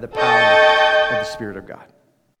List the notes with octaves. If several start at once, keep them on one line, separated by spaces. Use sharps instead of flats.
A4 D#5 G5 C#6 G6 A6